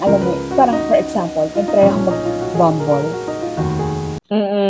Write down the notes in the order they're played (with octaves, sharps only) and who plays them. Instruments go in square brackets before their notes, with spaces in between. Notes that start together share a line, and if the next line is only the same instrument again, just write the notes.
[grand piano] C#2 C#3 F3 A#4
B4
F#4
D#4
F4
D#4
B1 A#2 F3 C#4
C#4
D#4
F4
F#4
G#4
A#4
A#4
A#4
F#4
D#4
F4
F1 D#2 D#3 F#4
G#4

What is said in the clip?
Alam mo, parang for example, nag-try ako mag-bumble. Mm-mm.